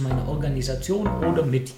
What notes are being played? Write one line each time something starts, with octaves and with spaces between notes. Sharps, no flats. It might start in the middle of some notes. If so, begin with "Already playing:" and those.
F1
B1
F2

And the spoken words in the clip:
meiner Organisation oder mit